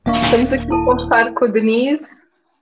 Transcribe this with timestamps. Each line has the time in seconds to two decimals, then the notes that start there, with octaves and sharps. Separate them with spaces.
0.06 D#1 A#3 D4 E5 F5 C#6
0.70 E4 A4 A5